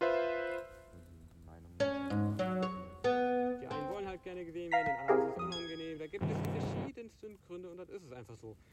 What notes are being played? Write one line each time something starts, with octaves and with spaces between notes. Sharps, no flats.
F4 B4 C5 E5
C#4
G#2
F#3
C#5
B3
C4
F5 A#5 B6
C4 E4 G4 G#4 A#4 F5
F2 D#6
G#6
G2 C3 D#3 G3